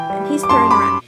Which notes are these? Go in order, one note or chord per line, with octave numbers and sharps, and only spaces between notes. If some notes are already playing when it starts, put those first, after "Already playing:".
Already playing: E3 G5
G3
D6
F#2 A5 C6
B5 D6